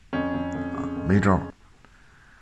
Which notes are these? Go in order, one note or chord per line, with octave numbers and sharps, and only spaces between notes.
F2 C#4
F2
F2
C#3
F2
C#3